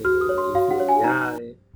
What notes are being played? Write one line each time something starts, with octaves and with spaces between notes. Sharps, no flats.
F#4 F6
D#6
C#5
C6
F#4 F5
F#5
C#5
G#5
D#4 A#5